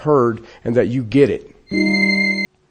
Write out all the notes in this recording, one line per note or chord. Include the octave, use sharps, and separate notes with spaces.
G3 D#4 F4 C7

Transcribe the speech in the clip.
heard and that you get it.